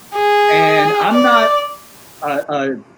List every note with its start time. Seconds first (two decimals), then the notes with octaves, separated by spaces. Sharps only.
0.15 G#4
1.12 D5